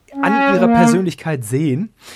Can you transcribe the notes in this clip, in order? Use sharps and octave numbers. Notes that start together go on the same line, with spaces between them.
C#4
A#3